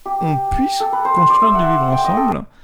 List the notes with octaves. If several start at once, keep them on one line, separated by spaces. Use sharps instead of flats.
G4
A4
B4
C5
C5
D5
E5
F#5
G5
D#5
A4